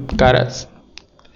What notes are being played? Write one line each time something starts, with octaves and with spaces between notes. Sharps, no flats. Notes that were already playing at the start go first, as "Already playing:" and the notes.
A3
G#3
B2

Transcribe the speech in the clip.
caras